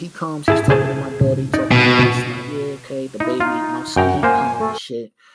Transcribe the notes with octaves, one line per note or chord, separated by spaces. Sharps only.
E4 G#4 A5
G#4 C5 A5
D#4 D5
B2
D#4 E4
D#4 F4
F#2 F#5 G5 A#5
A#3 C5 G#5
A3